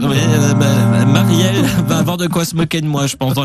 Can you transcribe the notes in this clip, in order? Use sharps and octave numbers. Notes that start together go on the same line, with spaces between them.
A#2 G3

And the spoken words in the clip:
Oui, euh, bah, Marielle va avoir de quoi se moquer de moi, je pense, dans